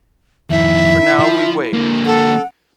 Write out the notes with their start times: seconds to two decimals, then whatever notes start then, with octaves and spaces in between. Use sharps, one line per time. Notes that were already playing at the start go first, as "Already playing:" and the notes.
0.51 F2 D#3 E4 E5
1.20 F3
1.73 D3 A#3
2.06 A4 F#5